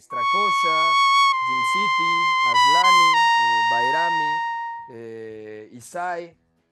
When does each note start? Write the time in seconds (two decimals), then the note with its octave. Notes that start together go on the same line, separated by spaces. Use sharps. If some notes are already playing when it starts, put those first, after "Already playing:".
0.13 C#6
1.34 C6
2.54 B5
2.84 C6
3.14 A#5